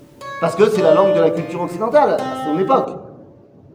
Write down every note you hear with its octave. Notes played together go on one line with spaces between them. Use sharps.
C#5
D4
F3
C4